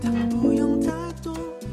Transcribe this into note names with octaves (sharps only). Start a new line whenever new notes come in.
A#3
C#4 E4 A4 C#5